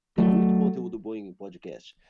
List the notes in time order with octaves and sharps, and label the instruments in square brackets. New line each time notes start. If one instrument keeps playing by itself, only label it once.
[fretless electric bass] F#3 A3